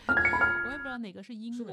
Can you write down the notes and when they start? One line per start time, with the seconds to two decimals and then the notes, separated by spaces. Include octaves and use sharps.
0.09 F6
0.17 G#6
0.25 C#7
0.33 B5
0.41 F6